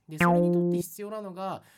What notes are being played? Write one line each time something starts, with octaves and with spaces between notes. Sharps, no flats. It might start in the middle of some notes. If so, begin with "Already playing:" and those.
F3